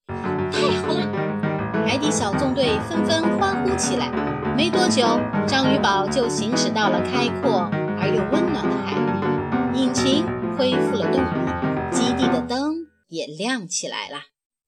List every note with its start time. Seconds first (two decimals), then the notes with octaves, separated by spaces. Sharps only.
0.09 F#1
0.24 F#2 D3
0.38 F#2
0.54 D3 F#3 A3
0.68 F#2
0.84 D3 F#3 A3
0.98 G#2
1.13 D#3 G3
1.28 G#2
1.43 D#3 G3
1.58 A1
1.73 G#2 E3 A3
1.88 A1
2.03 G#2 E3 A3
2.18 F#1
2.32 F2 C3 D#3
2.48 F#1
2.63 F2 C3 D#3
2.78 A1
2.93 G#2 F3 G#3 B3
3.08 A1
3.23 G#2 F3 G#3 B3
3.38 F1
3.53 E2 C#3
3.68 F1
3.83 E2 C#3
3.97 E1
4.13 D2 D3
4.27 E1
4.42 D2 D3
4.58 A2
4.73 F3 G#3 B3 D#4
4.87 A2
5.02 F3 G#3 B3 D#4
5.18 A1
5.33 G2 D#3 G#3
5.48 A1
5.63 G2 D#3 G#3
5.77 D2
5.92 D3 F#3
6.07 D2
6.23 D3 F#3
6.37 A2
6.52 E3 G#3 B3 D#4
6.67 A2
6.83 E3 G#3 B3 D#4
6.98 F#2
7.13 C#3 F#3 A#3
7.27 F#2
7.42 C#3 F#3 A#3
7.57 G#2
7.72 D#3 F#3
7.88 G#2
8.02 D#3 F#3
8.17 C#2
8.32 C3 F3 G#3
8.47 C#2
8.62 C3 F3 G#3
8.77 G2
8.92 D3 F#3 A#3
9.07 G2
9.22 D3 F#3 A#3
9.37 F#1
9.52 E2 C3
9.67 F#1
9.82 E2 C3
9.97 B1
10.12 A2 F3
10.27 B1
10.42 A2 F3
10.57 G2
10.72 E3 A3 D4 F#4
10.87 G2
11.02 E3 A3 D4 F#4
11.17 F2
11.32 C3 D#3
11.47 F2
11.62 C3 D#3
11.77 F1
11.92 E2 C3 F3
12.06 F1
12.22 E2 C3 F3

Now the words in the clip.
太好了！海底小纵队纷纷欢呼起来。没多久。章鱼堡就行驶到了开阔而又温暖的海域，引擎恢复了动力，基地的灯也亮起来了。